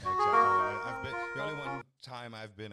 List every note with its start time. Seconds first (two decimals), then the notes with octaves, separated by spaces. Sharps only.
0.05 F#4
0.19 G#4
0.33 A#3 F#4 A#4
0.59 D#4 F#4
0.85 C4
1.12 F4
1.38 G#3
1.65 C#4 F4